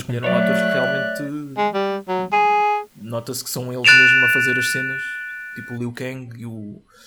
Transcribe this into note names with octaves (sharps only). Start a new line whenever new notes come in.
F#3 A3 C#5 D5 E5 F#6
G#3
G3
F#3
G#4
F#6 A6 D7 E7 F7